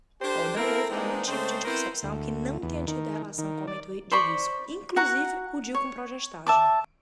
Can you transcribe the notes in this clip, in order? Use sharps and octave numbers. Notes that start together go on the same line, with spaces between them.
D4 G4 A4 C5
C4 E4 A4 A#4
E3 G#3 A#3 C4 D4 D#4
C#3 G#3 A3 C4 C5
B3 C4 E4 A#4 C5
D2
E2
D#3
D#3
D5
C5 D5 B5 C#6
F#4 F#5 A#5
C#5
E5 A5 D6